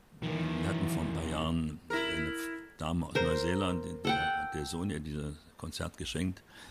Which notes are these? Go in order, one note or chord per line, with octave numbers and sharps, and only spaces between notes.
F#2 D#3 E3
E4 A#4
A#4 C5 A#5
A4 F#5 G5